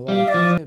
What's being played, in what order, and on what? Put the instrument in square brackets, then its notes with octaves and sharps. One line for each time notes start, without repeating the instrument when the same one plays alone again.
[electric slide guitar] G3 [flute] F5
[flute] D5
[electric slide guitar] F3